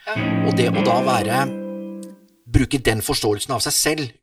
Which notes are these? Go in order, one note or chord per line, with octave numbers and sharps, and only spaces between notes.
A2 F3 C#4 D#4 E4
G3 D4 E4 B4 C5